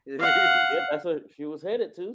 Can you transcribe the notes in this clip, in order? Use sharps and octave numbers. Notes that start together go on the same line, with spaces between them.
F5 F#5